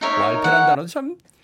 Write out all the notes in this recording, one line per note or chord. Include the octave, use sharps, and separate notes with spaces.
D#4 A#4 C#5 E5
F#5